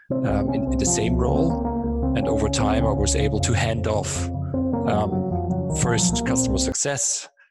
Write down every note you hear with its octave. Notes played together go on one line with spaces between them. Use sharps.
C3 C4
C2 C4
C3 C#4
C2 C4
C3 F3
C#2
C#3 A#3
C4
C#2
A#3
C#3 A#3
C#2 A#3
C#3 C4
C#2 C#4
C#3 C#4
C#2 C4
C#3 C#4
C#2
C#3
F2
C#3
F2
C#3
F2
C#3
F2 C4
C#3 A#3
F2 F#3
C#3 F#3
F2 F3
C#3 F#3
C2 D#3
A#2 F3
F#3
C2 A#3
A#2 C4
C2